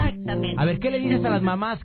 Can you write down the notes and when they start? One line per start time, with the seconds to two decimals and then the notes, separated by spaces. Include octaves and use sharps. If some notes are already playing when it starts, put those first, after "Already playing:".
Already playing: G3
0.25 A#2 F3
1.03 A#2 F3